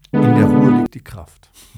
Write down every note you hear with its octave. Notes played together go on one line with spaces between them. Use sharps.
D3 G#3 B3 D4 A4
D3 G#3 D4 A4
E4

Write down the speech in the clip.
In der Ruhe liegt die Kraft.